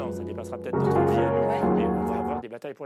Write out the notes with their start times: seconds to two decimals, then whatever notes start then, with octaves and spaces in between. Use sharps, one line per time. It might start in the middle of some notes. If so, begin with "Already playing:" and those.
Already playing: F#2 F3 G#3 B4
0.73 F#2 C#3 G#3 F#4 A#4
0.86 F#4
0.95 F4 G#4
1.18 A#4 C#5
1.62 D#2 D#3 F#3 F4 G#4